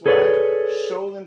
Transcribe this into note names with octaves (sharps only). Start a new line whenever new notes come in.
G#4 A4 B4 C#5 D5